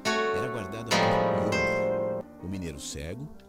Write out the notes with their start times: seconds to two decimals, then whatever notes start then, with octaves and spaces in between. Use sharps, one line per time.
0.05 A3 F#4 C#5
0.91 A2 F3 G3 G#3 A#3 B3
1.52 C5